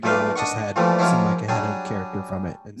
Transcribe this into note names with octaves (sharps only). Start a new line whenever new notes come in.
B1 A#2 A3 B4 F5 D6
D4 D#5 F#5 C#6
A#2 E3 F3 G3 A3
F3 F#3 G#3 A#3 C#4 E4
F#3 G3 D4 G#4